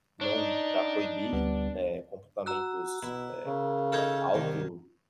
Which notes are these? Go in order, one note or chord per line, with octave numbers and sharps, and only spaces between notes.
D4 D#4 C#5 D5
D2 G3 B3
F#4 A#5 E6 F#6
B2 E4
C#3 A#4
D#4 E4 A4 F6 G6 G#6
C2 D#3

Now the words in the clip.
não para coibir né, comportamentos é, alto